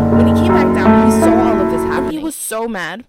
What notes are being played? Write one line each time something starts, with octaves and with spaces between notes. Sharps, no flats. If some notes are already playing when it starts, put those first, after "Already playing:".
Already playing: F#1 D3
F#1
F#2
A3
E4